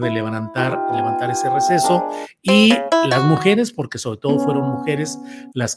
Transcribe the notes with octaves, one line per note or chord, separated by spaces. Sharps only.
E4
D#4 F4 G4 A#4
B3 G#5
G4 G5 G#5
E5
G#3 D4 A#4 F5
C4
C#3
E4
F#4
B3 C#4